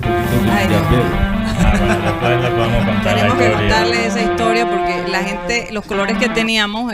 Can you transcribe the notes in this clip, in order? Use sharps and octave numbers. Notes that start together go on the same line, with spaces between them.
F3
G3
G3
F3
E3
E3
F3
G3
A3
G3
F3
E3
F3
F3
G3
G3
A3
A#3
F3
E3
F3
F3
G3
F3
F3
G3
A3
E3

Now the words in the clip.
poquito, que Ay. Ah, bueno, después le podemos contar Tenemos la que historia. contarles esa Sí. historia porque la gente, los colores que teníamos